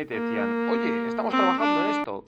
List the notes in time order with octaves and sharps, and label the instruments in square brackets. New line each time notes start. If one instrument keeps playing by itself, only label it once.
[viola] A#3
C4
D4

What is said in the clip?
y te decían, oye, estamos trabajando en esto,